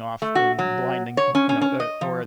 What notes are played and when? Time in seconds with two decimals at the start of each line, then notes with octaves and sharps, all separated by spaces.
0.22 A3
0.35 F#4
0.59 F#3
1.17 C#5
1.35 C#4
1.49 C#4
1.61 C#4
1.80 D#5
2.01 F3